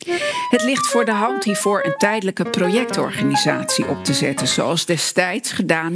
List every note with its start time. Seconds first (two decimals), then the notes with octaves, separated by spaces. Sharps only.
0.06 F4
0.19 D5
0.32 B5
0.53 D#5
0.76 D6
0.90 C#5
1.09 B5
1.27 G4
1.47 D#5
1.62 C6
1.77 C#5
1.97 A5
2.45 A#3
2.64 G#4
2.77 A#3
2.90 G3
3.17 G#3
3.34 G#5
3.47 D#5
3.69 C5
3.82 F#2
4.07 C#4
4.37 G#1
4.51 C7